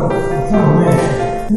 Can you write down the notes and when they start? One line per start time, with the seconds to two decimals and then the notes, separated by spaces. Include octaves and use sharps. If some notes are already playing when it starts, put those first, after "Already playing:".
Already playing: A2 G3
0.10 G4
0.31 F4
0.53 A#2 A3 G4
0.87 A4
0.98 G4
1.19 F4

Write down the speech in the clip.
to become a man? You